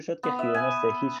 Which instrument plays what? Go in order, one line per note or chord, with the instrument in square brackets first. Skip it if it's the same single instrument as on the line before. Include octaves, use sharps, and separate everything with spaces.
[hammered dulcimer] B3
E5
G#5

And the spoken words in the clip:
شد که خیرونا سه هیچ